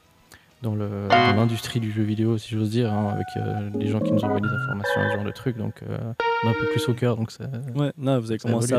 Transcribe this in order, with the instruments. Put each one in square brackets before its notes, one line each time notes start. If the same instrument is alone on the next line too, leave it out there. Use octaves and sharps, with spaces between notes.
[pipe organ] B2 F#4 C6 [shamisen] D5 F5
[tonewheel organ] F#5
A#3 C#4 G#4
E3 G#3 A#3 D#4 C5 C#5
C4 G#4 D#5 F#5 B5
C3 F6
B4 C#5 G#5 B5 G6 A6
[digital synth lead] A#4 [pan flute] A#5
[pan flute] D#4